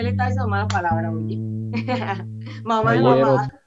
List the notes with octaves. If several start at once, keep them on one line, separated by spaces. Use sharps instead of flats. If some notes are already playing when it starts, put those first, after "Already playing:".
Already playing: G2
A2
C3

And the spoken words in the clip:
él estaba diciendo malas palabras, oye. mamá ayer, mamá.